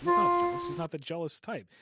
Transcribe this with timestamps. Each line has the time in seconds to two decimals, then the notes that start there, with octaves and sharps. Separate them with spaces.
0.07 F4